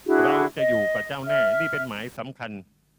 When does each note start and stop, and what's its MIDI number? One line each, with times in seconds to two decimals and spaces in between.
0.06 0.46 62
0.06 0.46 64
0.06 0.46 66
0.06 0.46 68
0.58 1.07 75
1.25 1.82 76
1.25 1.82 89